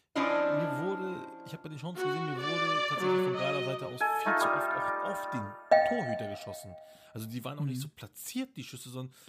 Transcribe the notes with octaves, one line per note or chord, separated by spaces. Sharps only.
F3 C#4 D4 E4 F4 D#5
F#4
D5
F#3
D#5
A4 G#5
A3 D#4 F4
G3 D#6
D#5 F5 G5